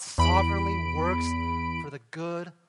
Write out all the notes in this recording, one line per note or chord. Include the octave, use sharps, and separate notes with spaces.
E2 B5 D7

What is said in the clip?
sovereignly works for the good